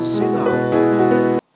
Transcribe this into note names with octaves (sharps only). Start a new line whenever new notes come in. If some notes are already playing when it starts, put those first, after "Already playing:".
Already playing: B2 E4
G#3
F#4
B3
F#4 B4
B2
B2 E4 G#4
G#3
F#4
B3